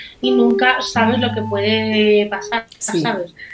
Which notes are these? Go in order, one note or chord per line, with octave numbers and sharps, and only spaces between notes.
G4
G#2 A3 A5
G#4